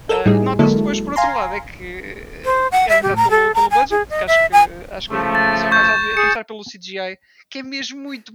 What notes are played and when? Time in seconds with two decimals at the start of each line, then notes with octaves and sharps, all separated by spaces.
0.09 A4 A#4 E6
0.26 A2 G3 D#4 G#4
0.59 D3 F#3 G#3 A#3 E4 A4
1.16 F5 G#5 A#5 C6
2.45 C5
2.72 F#5
2.89 E5
3.03 G4
3.16 A#5
3.31 A4
3.55 A#5
3.71 G#5
3.91 G#4
4.10 D#5
4.27 E5
4.52 G#5
5.11 C#3 F3 A3
5.35 A6
5.71 C#6 G6
5.84 E7
6.17 G#4 C#7